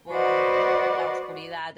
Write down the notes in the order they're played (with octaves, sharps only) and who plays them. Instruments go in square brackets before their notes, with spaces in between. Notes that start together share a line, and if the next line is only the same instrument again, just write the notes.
[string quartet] F#4 B4 C5 D5 D#5 F#5